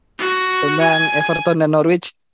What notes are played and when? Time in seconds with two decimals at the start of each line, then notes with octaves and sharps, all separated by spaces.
0.18 F#4
0.81 G#5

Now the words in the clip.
tentang Everton dan Norwich?